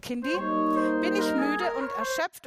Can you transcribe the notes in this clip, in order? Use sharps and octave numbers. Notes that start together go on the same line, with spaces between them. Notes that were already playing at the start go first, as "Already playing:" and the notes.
C5
G3 A#3 D#4 C#5
C5
A#4
G#4
A#4
C#5
C5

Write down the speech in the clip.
Kindi, bin ich müde und erschöpft